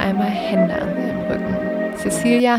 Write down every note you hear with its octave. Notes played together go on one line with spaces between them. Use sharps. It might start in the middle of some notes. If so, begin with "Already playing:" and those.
Already playing: F#3 A3 C4 D#4 G4
F#5
F5
E5
E5
D#5
D5
D#5
E3 A3 C#4 E4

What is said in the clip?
einmal Hände an seinem Rücken. Cecilia